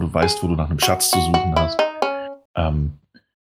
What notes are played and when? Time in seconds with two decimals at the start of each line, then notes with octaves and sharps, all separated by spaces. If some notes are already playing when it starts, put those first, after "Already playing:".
0.22 G#4
0.82 F#4
1.13 F#4
1.34 F#4
1.56 E4
1.79 D#4
2.02 C#4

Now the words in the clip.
du weißt, wo du nach einem Schatz zu suchen hast. Ähm,